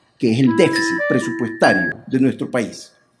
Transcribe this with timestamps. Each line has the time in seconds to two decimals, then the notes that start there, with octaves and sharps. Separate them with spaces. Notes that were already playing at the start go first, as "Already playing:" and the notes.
0.46 E4
0.73 A6 A#6
0.99 D5
1.22 E4
1.64 D4 G#6